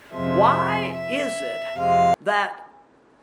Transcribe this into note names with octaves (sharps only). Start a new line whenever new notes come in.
F2 C3 F3 G#3 E5
E5
F2 C3 G#3 F5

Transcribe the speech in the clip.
Why is it that